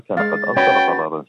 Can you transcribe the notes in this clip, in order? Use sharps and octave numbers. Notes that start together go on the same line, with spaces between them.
G#3 F5 A6
C#4 F#4 B4 C#5 G5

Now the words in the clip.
كان قد أصدر قرارا